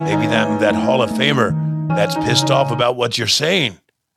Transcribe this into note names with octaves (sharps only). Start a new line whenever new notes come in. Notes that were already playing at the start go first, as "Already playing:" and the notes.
Already playing: D#3 B3 C#4 E4
D#4
A3
A3
A3
D#3
E3 C#4
D#4
C#3
D#4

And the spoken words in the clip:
Maybe I'm that Hall of Famer that's pissed off about what you're saying.